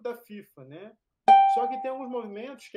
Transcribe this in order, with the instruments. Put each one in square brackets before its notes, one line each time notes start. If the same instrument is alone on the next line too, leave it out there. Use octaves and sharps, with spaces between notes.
[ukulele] G5